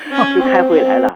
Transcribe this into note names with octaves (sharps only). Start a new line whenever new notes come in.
C#4
C4
C4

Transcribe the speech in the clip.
就开回来了。